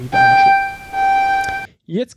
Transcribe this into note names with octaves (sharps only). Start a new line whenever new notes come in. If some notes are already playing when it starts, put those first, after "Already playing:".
G5
G5